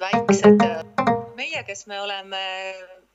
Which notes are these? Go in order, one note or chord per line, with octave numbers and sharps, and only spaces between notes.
A#3
G3
G#3
A#3
C4
A#3